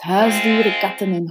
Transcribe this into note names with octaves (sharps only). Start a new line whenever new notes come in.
G#3 C4 F4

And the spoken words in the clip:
huisdieren, katten en